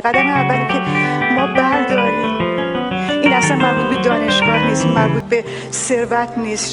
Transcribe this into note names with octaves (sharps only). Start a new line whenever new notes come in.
F#4
F#3 G4
C#3 F#4
A3 F#4
F#3 G4
D3
G4
B3
A3 G4
F#3 G#4
C4 G4
B3 A4
G3
B4
D4
A3
F3
C#4
B3
F#3
D4
F#3 A#4
D#3 A4
A#3 C5
B3
F#3
D4
G3 C5
D#3 A#4
B4
C4
E3
C#3